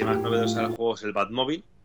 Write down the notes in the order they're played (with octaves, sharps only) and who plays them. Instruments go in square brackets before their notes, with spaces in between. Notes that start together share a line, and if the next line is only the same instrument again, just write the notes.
[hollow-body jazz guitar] A2 G4
A3 F4
F4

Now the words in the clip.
y más novedosa del juego es el Batmóvil.